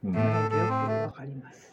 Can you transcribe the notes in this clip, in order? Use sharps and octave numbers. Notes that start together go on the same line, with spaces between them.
A2 A3
A4
A2 A4
C4
A3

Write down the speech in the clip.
うんなるほど。よくわかります。